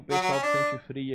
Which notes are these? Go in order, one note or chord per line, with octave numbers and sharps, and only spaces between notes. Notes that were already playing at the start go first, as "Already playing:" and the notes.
F#3
F#3
C#4
D4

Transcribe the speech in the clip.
o pessoal que sente frio